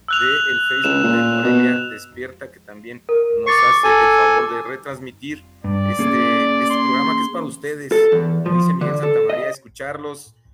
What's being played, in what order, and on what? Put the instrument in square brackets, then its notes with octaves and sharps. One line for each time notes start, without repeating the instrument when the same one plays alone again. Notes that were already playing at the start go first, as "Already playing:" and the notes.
[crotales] E6 F#6 F7
[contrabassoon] C#2 [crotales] E7
[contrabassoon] A#2
B2
[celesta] A#4
[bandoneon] C#6 [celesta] D6 A6 C7
[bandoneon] A4 G#5
[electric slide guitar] G2 [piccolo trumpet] D5
[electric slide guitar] A#3 C#4 G#4
[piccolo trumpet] C6
[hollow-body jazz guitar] A4
E2
F3
D3
A4
D#5